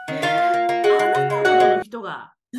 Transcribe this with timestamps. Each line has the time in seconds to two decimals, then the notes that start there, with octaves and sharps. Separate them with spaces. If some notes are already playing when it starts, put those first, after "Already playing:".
Already playing: F#5
0.08 D#3
0.22 D#3 F4 F5
0.38 A#3
0.54 A#3
0.69 A#3
0.84 G#3 F#4 F#5
0.99 G#3
1.15 C#3
1.30 G#3
1.45 A#2 F#4 F#5
1.60 G#3